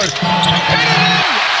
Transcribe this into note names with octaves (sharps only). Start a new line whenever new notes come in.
E3 F#3 A5
D#3 F3
D3 E3 F#5
D#3 F3